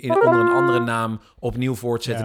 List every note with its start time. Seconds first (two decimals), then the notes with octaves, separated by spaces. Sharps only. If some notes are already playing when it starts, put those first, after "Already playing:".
0.10 E4
0.15 G4
0.21 A#4
0.26 E4
0.32 F4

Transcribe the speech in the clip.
In, onder een andere naam opnieuw voortzetten.